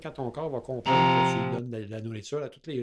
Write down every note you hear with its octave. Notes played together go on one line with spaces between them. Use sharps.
C3 F3 A#5